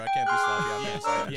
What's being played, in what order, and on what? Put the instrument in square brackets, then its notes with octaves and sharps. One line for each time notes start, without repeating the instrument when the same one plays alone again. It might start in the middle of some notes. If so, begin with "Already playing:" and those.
[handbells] G5
[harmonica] G#4 [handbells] C6 F6 F#6
[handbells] D6
[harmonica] D4 A#4 C#5 [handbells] E6